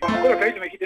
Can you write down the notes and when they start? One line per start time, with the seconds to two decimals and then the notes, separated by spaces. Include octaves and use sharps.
0.02 C5
0.08 A3
0.14 F4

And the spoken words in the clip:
lo mejor lo que me dijiste